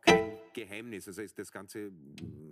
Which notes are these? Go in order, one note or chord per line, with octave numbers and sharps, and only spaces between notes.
E4 A4 E5 G5 B5